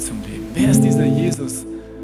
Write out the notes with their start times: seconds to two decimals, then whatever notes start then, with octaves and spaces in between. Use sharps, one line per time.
0.59 C4
0.66 C#3
0.74 A3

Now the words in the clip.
zum Leben? Wer ist dieser Jesus?